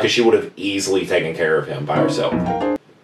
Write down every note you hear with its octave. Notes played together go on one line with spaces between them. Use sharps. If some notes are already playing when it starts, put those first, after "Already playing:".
D3 C4 D#4 E4 C#5
B3
B1 F2
A#4 F5 G5
D4 G#4 C5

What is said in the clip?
because she would have easily taken care of him by herself